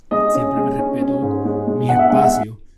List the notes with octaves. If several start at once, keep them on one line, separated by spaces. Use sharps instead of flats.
G#3 D#5
C#4
G#3
C#4
C#4
G#2
G#3
G#3
E2 F#5
E5
G#3 F#5